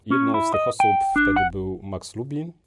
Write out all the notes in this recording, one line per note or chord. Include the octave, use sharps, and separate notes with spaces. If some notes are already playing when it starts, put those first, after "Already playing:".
C#4
E4
D#5
G5
D4
F#5